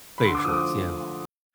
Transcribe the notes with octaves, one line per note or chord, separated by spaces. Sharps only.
B5
D3 C6
D6
F3 A3 D6 D#6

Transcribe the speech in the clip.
备受煎熬。